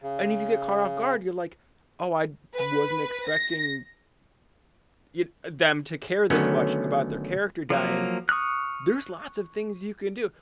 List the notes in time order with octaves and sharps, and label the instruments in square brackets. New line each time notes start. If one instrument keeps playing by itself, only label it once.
[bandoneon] C#3
[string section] B4
A#6
[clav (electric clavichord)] D3 D#3 F#3 A3 B3 C#4
[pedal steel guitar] F3 F#3 A#3
C#6 D#6 F6 F#6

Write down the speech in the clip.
and if you get caught off guard, you're like, oh, I wasn't expecting it, them to care this much about their character dying. There's lots of things you can do.